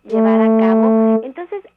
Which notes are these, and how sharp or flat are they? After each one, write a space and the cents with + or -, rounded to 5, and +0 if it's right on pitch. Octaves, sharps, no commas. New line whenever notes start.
A3 +20